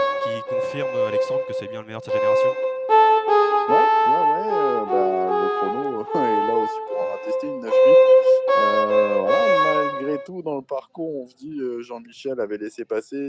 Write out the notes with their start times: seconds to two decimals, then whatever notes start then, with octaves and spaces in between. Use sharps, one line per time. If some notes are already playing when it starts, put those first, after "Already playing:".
Already playing: C#5
0.50 C5
2.10 C5
2.89 A4
3.29 G#4
3.69 A4
4.49 G#4
4.89 F#4
5.29 G#4
6.10 A4
6.89 C5
7.69 C5
8.49 C#5
8.89 C5
9.28 C#5